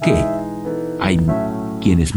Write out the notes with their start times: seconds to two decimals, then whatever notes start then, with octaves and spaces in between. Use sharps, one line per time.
0.02 E3 G#3 D#4 G#4 E5
0.65 E3 B3 D#4 A4
1.28 A2 F#3 A3 C#4 E5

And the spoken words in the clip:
qué hay quienes